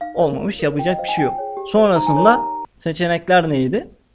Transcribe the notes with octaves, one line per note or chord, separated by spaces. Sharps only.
D#4 F5
A#4 C#5
F4
A#4 C#5
F4 G5
D#5
C5 F5
G#5
F4 G5
G#4 C#5
G4
C5
D#4 A#5
G#5
A#4 C#5 A#5
G4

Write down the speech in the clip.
Olmamış yapacak bir şey yok. Sonrasında seçenekler neydi?